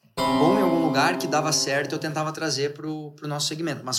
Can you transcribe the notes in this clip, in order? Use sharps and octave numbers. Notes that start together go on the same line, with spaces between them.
C3 C#4 B5 C6